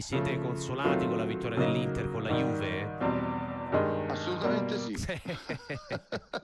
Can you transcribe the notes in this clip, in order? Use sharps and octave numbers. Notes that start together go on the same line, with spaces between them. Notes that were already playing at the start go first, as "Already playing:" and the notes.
C#3 F3 A3
D#3 F#3 A3 C4 F4
C#3 F#3 A#3 D#4
G#2 D#3 G3
E2 B2 G3 C4
G2 D#3 G#3
B2 G3 A#3